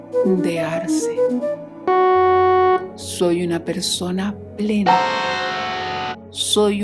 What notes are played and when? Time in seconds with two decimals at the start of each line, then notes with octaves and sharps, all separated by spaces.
0.13 B4
0.25 F#4
0.37 D4
0.56 E5
0.71 E5
0.86 D#4
1.01 A#4
1.16 B4
1.30 B3
1.41 D5
1.88 F#4
4.87 F#4 A4 C5 F#5 A#5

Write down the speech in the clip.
de arce. Soy una persona plena. Soy